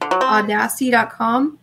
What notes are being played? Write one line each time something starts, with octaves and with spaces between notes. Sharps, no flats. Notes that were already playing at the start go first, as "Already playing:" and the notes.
D3
F#3
C4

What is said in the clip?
Audacity.com.